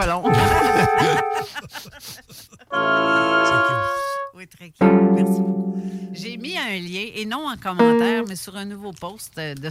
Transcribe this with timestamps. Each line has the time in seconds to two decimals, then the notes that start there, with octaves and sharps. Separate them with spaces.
0.23 G#4 A4 F#5 G5
2.73 A1 E4 F4 A4 C#5 F6
4.81 F#3 G3 C#4 F4 A4
7.79 A#3